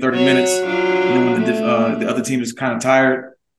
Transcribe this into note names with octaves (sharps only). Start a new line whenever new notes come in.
F#3 F#4 C#5
F#3 D4 F4
A3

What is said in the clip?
30 minutes, you know, when the uh, the other team is kind of tired.